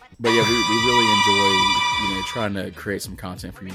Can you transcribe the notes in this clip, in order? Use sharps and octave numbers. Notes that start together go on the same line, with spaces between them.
B5 D6 D#6